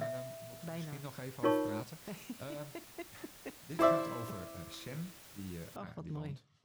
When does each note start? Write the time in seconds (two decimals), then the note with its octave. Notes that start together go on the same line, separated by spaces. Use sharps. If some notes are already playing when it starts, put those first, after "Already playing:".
0.01 E5
1.43 D#4 F4 A#4 C#5 A5 C#6
3.79 E4 C5 D5 E5